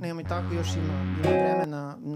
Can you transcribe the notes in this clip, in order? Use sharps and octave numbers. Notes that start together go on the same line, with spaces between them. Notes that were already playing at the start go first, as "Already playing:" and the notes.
F#2
F#3 C4 D#5 G#5